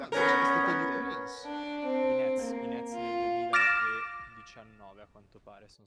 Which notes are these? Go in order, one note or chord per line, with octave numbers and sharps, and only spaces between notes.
B3 C#4 A#4
D4
C4
A#3
F4
D6 F6 A6 A#6 D7 E7